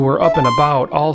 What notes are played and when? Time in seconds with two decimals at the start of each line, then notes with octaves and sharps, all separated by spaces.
0.24 E5
0.34 A5
0.44 C6